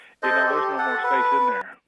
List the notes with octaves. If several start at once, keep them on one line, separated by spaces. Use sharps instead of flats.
A4 C5 D#5
G4
A4 F#5
B4